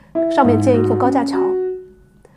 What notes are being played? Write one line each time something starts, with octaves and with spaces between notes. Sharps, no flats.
E4
G#2
F#4
C#4
F#4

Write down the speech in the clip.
上面建一座高架桥。